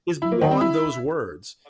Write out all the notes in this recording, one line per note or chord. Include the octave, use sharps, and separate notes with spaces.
E4
A#3
D#3
C4
E4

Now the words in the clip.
is beyond those words.